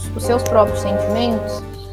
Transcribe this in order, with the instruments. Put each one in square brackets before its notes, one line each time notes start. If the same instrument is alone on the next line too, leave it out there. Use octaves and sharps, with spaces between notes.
[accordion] G#3 [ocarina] C5